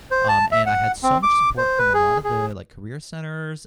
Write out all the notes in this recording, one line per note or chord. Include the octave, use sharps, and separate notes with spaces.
C5
A5
E5
F#5
C4
D6
C5
B4
G#4
G#4